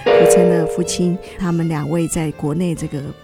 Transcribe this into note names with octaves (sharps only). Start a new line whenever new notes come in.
G#4 A#4 B4 D5 F5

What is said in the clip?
胡琛的父亲，他们两位在国内这个。